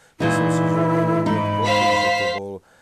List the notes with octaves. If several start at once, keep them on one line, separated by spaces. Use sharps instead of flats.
A#2 E3 D#4 E4
G#2 D#4 B5
C5 F5 B6